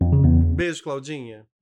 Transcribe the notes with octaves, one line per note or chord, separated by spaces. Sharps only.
F2
C#3
E2